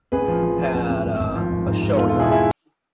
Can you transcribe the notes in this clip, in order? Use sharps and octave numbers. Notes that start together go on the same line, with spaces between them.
A1 G#4 B4
F3
F3
F3
A1
A1
G#1
G#1
F3
G#1
G#2
G#2
E2 F4 A4
F4 A4
B2
E4 G#4
E4 G#4